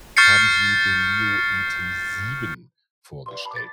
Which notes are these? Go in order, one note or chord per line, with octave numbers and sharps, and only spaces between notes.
C#6 F6 G6 A6 C7 C#7